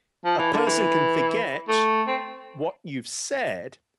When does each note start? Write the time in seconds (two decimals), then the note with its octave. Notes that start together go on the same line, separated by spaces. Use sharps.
0.25 F3
0.39 E3
0.53 D3
0.66 E3
1.68 A3
2.07 C4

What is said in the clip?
A person can forget what you've said,